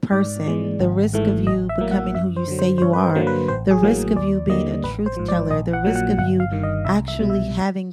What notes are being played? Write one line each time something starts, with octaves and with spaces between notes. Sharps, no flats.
G#2 D5
E3 G#3
G#1
G#2 E3 A3
A1 D#5
E5
A2 F#3 A#3
F#5
F#2 E5
C5
D3 F#3
C5
C5
G2 C#5
B4
C5
D3 F#3 A#3
B4
A1 C5
G#4
A2 F#3 A#3
D#2 D5
D3 G3 A#3 D#5
A1 B4
C5
G#2 F3
D5
A#1 D#5
F#5
A#2 F#3
F#5
G1 F#5
F5
G2 D#3
D#5
C2 E5
E5
B2 G3
E5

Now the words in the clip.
person, the risk of you becoming who you say you are, the risk of you being a truth teller, the risk of you actually having